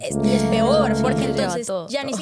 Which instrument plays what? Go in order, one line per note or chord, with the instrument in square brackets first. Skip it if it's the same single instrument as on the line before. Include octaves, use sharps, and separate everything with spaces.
[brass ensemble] C#2 A3 A#3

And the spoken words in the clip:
es, y es peor, porque lleva entonces todo, ya ni todo.